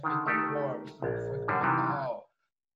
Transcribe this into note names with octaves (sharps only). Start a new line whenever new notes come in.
D3 D#3
D#3 A3 G4 A4
A#1
F#2 D3 G3
C3 D#3 E3 F#3 G3